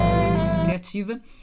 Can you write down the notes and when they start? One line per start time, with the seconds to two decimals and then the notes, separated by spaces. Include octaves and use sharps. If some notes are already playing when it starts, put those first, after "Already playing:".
Already playing: B1 A2 E3 G3 F4
0.38 E4